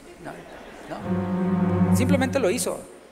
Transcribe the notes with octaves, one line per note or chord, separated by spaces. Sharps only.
G2 F3 F#3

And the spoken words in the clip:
No, Simplemente lo hizo.